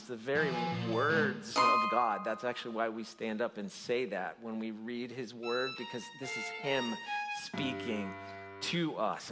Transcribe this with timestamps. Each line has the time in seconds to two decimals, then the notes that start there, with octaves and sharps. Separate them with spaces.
0.36 E3 F3
0.52 B4 G#5
0.71 A#2
0.92 D5
1.09 D3 G#3 B3
1.56 D#5 C6
5.44 E6
5.78 A#5
6.23 A4 F5
6.64 A#5
7.07 G#5
7.54 G2